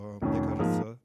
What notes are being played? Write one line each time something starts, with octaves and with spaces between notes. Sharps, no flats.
F1 F2 D#3 C#4
G#2 F3 A#3